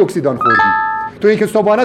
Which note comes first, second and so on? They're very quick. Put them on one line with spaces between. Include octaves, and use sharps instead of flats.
D#6 E6 G#6 A6 A5